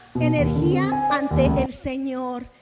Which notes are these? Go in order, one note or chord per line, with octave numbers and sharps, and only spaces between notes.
B2
D#2
D3
C4
G#5
D5
D#2
C#2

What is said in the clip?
energía ante el Señor.